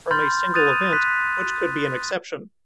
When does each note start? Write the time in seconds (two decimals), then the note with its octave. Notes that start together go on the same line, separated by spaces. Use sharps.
0.11 B5 C6 F6 G6 A6
0.54 D#6 F#6 G6 A6 D#7 F7
0.92 C6 F#6 B6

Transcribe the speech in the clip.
from a single event, which could be an exception.